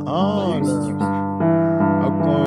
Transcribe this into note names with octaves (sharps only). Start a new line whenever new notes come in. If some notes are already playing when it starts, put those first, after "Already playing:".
Already playing: G2 D3
G2
D3
G2
E3
G2
E3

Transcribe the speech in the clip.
Ah, là. Aussi, du coup. ah quand